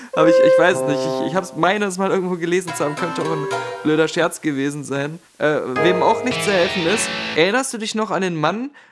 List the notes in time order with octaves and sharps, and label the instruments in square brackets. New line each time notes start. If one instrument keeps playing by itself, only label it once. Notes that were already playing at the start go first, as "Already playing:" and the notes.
[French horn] C5
C3
[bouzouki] E4 F#4 F5
C4 D4 A4
G3 C#5
A#4 B4 F5 G5
[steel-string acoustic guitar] G#2 E4 A#4 [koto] G#4
[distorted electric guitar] E3
D#4 G4
[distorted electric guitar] E3 A3 [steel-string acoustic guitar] F#3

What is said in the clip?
Aber ich, ich weiß nicht. Ich, ich habe es meines mal irgendwo gelesen zu haben. Könnte auch ein blöder Scherz gewesen sein. Äh, wem auch nicht zu helfen ist, erinnerst du dich noch an den Mann,